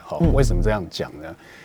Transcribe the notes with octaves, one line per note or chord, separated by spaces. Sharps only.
D1 D4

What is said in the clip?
哈，为什么这样讲呢？